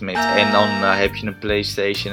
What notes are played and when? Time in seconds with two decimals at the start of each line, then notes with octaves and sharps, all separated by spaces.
0.15 A#3 E5 G#5 A#5 G6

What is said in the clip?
Met, en dan eh, heb je een PlayStation.